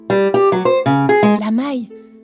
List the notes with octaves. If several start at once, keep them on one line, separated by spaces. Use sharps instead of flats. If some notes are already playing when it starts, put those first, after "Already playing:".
G3
G4
F#3
C5
C#3
G#4
G#3